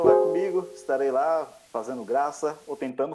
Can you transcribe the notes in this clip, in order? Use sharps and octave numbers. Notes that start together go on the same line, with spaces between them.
F#4 G#4 C5